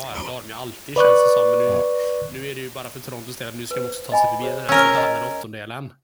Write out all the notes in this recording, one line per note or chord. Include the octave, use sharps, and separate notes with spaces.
B4 D5 C#6 F#6
B4 C5
D#5 G#5 B5
G#4 C5 C#5
C#4 A#4 C#5 E6
D#5